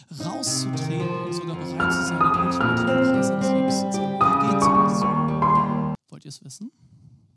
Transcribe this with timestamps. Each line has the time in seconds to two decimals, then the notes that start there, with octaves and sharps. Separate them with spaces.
0.20 D#4
0.46 C3
0.73 D#3
1.00 F3
1.27 F3
1.54 F2
1.80 F2 F6
2.06 F2
2.21 D#6
2.34 F2
2.61 A#2 F6
2.87 C4
3.14 G3
3.41 C4
3.68 G3
3.94 G4
4.21 C#3 D#6
4.47 G3
4.62 C#6
4.75 D#2
5.01 D#2 C#6
5.28 G3
5.42 C6
5.55 D#2